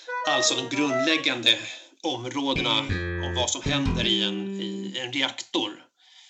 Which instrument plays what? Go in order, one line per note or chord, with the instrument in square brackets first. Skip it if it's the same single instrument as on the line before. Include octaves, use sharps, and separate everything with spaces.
[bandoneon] B4
D#5
A#3
G3
E5
C#5
[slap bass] C#3
F2
C#3
E1
G3